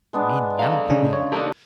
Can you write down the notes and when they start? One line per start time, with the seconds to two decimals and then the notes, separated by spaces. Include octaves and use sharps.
0.13 G#3 B3 D4
0.59 A4 D#5 F5 A#5
0.90 C#3 C#4 D4
1.13 C#5
1.32 D4 D#4 G4 A4 A#4 D#5